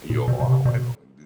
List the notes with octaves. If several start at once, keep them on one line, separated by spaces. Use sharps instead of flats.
A#2
B2
B2
C3
B2